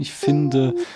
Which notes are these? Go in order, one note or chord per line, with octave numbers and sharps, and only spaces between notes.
G4
F4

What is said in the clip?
ich finde,